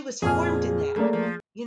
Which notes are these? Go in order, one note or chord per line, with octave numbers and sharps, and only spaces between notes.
F2 A#2 G#4 F6
F#2 A3 A#3 D5
F3